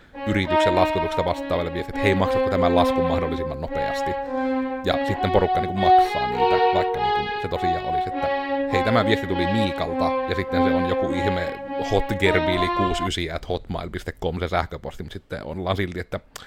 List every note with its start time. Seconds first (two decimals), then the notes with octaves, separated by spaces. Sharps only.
0.15 C#4
0.46 D#4
0.75 D#4
1.34 C#4
1.94 C#4
2.23 C4
2.52 C4
3.70 C#4
4.29 C4
4.89 C#4
5.18 F#4
5.77 F#4
6.07 G#4
6.36 F#4 A#4
6.95 G#4
7.54 F#4
8.14 C#4
8.72 C4
9.02 C#4
9.32 C#4
9.91 C4
10.50 C4
11.09 C#4
11.68 C#4
12.27 D#4
12.57 F4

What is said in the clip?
yrityksen laskutuksesta vastaavalle viestit, että hei, maksatko tämän laskun mahdollisimman nopeasti. Ja sitten porukka niin kuin maksaa niitä, vaikka niin kuin se tosiaan olisi, että hei, tämä viesti tuli Miikalta, ja sitten se on joku ihme hotgerbiili 69 at hotmail.com se sähköposti, mutta sitten ollaan silti, että